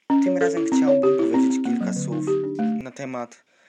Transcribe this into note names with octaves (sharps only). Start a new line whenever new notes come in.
C#4
C#5
A4
E4
C4
C#5
G4
E4
C4
C4
A#3
F#3
D3
D#4
G4
D4
A3